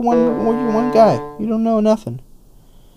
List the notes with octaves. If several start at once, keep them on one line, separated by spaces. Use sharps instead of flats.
E3
D3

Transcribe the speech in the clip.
one you're one guy. You don't know nothing.